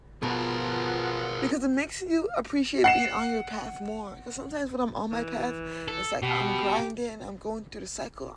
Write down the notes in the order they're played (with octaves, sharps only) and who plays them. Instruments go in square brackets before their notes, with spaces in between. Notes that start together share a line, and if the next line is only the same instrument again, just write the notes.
[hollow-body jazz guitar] B2 [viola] F3 F#5 [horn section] B3 F4 [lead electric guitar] G#4 A#4
[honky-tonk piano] F#5 C7 E7
[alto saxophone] E3
[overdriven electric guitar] A4
[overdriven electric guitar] B2 [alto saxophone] G4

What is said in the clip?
because it makes you appreciate being on your path more. Because sometimes when I'm on my path, it's like I'm grinding, I'm going through the cycle.